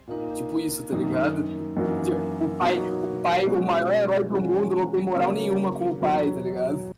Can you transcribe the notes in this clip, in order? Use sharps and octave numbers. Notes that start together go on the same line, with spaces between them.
A#2 A#3 D#4
F#2 D#3 A#3 D#4
F#2 E3 A#3 D#4 F#4
B2 F#3 A#3 D#4 F#4
B2 G#3 C#4 F#4
E3 G#3 C#4 F#4
C#3 F#3 A#3 C#4
E2 B2 F#3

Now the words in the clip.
Tipo isso, tá ligado? O pai, o pai, o maior herói do mundo, não tem moral nenhuma com o pai, tá ligado?